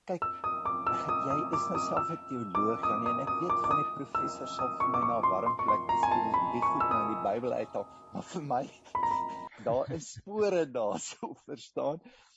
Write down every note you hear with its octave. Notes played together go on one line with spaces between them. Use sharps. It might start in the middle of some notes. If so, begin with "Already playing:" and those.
E6
D#6
D6
E6
D#6
D#6
D6
D#6
E6
D6
D#6
D#6
D#6
D6
D6
D#6
E6
D#6
C#6
D6
C#6
C6
C6
C#6
C6
A#5
G#5
A5
B5
C#6
E6
D#6
B5
A#5
B5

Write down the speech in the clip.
Kyk, jy is nou self 'n teoloog, Janie, en ek weet van die professor sal vir my na 'n warm plek te stuur as die goed nou in die Bybel uithaal, maar vir my daar is spore daarso, verstaan?